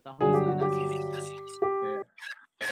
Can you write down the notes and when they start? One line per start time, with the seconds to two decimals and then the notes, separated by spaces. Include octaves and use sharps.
0.21 G2 D3 F#3 G#4
0.34 G4
0.48 F#4
0.61 G4
1.62 G4